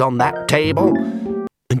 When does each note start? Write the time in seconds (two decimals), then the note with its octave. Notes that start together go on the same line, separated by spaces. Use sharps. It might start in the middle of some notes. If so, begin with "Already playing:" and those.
0.19 F3 A#4 E5 F#5
0.33 D#5 G6
0.64 G#2
0.79 F#3 A3 A#3 E4 F#4
0.91 C#4 A6
1.26 G4